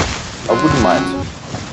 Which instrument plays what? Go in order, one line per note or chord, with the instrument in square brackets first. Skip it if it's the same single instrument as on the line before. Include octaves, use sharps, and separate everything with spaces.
[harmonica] F#3 [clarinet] F4
[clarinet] C4
C#4